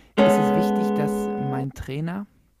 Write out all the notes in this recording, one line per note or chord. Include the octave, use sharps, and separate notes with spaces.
G#3 B3 C#4 A4